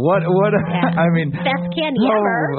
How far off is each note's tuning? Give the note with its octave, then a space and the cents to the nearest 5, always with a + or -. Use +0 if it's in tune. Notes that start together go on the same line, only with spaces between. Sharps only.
E3 -45
F3 -40
F3 +5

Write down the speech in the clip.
What what? I mean, best candy oh, ever.